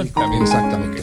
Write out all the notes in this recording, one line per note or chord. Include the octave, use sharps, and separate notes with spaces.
D#3 A#5
G#3
G#5
C#4